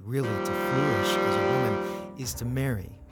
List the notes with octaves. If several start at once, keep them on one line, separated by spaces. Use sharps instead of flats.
D#2 F3 G3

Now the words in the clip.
really to flourish as a woman is to marry